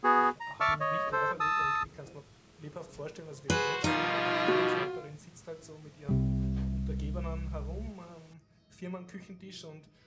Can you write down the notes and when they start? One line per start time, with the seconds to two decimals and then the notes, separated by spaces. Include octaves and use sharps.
0.04 B3 F#4 G#4
0.40 A#5
0.60 E5 A5 C#6 D6 E6 F6
0.80 C#5 D#5
1.12 A4 C5
1.40 A5 D#6 E6
3.50 F#4 G#4 B4 C5
3.84 B2 F3 G3 D#4 F4
4.48 F#4
6.09 C2 C3 G3